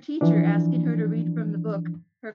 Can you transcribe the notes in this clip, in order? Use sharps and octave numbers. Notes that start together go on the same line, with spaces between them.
E3 F3 D4